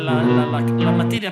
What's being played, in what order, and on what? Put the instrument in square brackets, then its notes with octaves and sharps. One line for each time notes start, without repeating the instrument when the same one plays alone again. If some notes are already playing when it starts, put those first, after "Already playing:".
Already playing: [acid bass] C#3
[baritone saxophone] B2
A#2
B2
A#2
[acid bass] F3